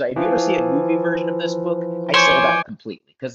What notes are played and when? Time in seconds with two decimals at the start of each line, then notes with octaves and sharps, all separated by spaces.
0.16 E3 F3
2.14 C5 C#5 G#5 C6 D6 G6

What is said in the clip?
If you ever see a movie version of this book, I sold out completely because